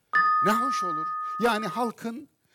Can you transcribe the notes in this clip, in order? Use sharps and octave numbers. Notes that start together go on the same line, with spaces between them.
D#6 A6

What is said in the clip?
Ne hoş olur. Yani halkın,